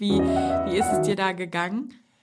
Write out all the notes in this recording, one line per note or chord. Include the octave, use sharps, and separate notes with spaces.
E2 C#3 F#3
D#5
E5
F#5
E5
F#5
D#3 F#3 E5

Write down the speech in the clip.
Wie, wie ist es dir da gegangen?